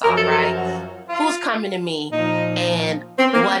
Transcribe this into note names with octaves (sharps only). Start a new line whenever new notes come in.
F#2 F3 A#4
A4
A4
A#4
F#4
F4
A#2 F3 D#4
C4
A#3